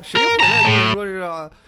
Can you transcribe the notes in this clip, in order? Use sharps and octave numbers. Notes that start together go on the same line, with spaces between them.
A#4
A5 A#5
A2